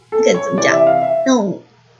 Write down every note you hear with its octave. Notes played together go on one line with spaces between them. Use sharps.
A4
C#5
C3 E3 D5
E5
F5
E5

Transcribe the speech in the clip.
那个怎么讲？那种